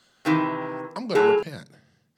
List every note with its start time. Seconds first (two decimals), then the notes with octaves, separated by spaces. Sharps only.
0.25 C3 D#3 E3
1.15 A2 F#3 G#4 A4